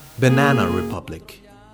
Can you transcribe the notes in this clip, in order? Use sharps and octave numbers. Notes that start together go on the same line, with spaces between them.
A#3 G#4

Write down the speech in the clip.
banana republic